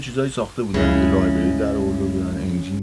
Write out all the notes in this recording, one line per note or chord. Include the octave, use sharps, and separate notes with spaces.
D2 C#3 G#3 E4